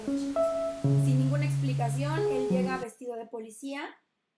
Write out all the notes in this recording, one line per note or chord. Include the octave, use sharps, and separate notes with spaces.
C#4
E5
C#3
G#4
F#3